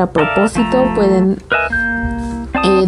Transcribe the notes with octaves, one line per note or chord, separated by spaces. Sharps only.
A4 A#4 D5 E5 F5
F3 A3 A4 A#5
A#4 B4 D#5 E5 G#5
A#3 G6
C4 D5 A5 D#6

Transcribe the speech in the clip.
a propósito, pueden eh,